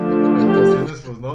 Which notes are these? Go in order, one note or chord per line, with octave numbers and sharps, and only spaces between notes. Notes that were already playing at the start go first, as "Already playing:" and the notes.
Already playing: D3 F3 A3 D4
G4